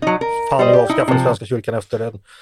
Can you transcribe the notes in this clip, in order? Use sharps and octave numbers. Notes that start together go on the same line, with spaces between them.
F#3 D#4
A#4
G3 C5 D#5
G4
D#4 E4
C3 F3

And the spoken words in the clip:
fan är ju avskaffad i Svenska kyrkan efter en